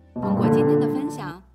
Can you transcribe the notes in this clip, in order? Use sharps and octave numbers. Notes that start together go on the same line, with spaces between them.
B2
G2
G3
A#2
D3